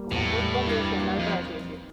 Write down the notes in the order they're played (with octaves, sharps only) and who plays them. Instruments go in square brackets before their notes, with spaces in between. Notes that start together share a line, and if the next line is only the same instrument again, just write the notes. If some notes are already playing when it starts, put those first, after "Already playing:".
Already playing: [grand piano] G3 A#3
[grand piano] E2 [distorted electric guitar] A2
[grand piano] G3
[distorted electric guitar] G2 [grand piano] E4
[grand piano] A#3
[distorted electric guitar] F2 [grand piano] C4